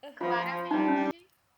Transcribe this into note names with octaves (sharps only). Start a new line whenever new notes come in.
F3 F4
G3 D#4
C#4